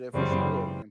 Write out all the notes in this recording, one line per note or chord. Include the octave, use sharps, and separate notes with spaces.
F#2 C#3 E3 G3 C4